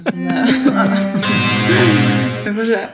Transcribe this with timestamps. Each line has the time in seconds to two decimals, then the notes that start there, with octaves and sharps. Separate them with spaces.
0.13 C4
0.67 G3
1.23 B2 G#3 C5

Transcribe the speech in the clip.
Så det Vi får se.